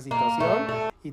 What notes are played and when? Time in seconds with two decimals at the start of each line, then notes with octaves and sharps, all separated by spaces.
0.11 A#3
0.40 A3
0.69 A3